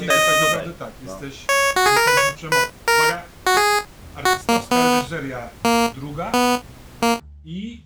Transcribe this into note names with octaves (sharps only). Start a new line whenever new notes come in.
D#5
C#5
F#4
G#4
A#4
B4
C#5
B4
A#4
F#4
G#4
F#4
A#3
B3
A#3
B3
A#3